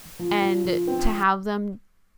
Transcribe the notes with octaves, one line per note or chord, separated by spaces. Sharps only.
F3
F3
F3
C4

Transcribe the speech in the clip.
And to have them